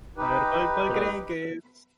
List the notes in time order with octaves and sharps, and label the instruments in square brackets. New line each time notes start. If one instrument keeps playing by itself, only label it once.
[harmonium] D#4 G4 B4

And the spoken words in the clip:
A ver, ¿cuál, cuál creen que es?